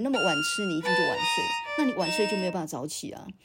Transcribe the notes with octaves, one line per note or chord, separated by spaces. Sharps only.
F6
B4 A5
A#5 D#6
D5
D#4 E7